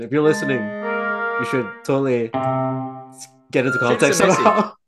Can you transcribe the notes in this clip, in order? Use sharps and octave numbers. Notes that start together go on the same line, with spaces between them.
G#3 A5
A#3 A#4
C3
F2 G#4 F6
G#4 B4 C#5
A4 C6 A6